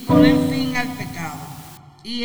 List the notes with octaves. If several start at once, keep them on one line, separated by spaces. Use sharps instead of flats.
D#3 F3 C4 D4 B4 D#5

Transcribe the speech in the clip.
poner fin al pecado y